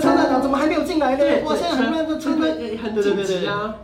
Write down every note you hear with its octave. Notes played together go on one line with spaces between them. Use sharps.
C#4 F4 B4 C#5 E5 A5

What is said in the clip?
车在哪？怎么还没有进来呢？我，现在很慢的车呢很紧急啊。